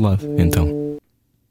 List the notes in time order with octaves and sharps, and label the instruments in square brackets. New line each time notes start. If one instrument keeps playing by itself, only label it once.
[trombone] D3